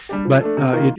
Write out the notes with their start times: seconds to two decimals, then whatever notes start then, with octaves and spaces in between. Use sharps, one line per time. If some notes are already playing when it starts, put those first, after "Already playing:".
0.09 G3 D4 G4
0.25 F3
0.41 A3 D4 A4
0.57 C3
0.73 D#3 A#3 F4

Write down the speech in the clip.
but uh, it,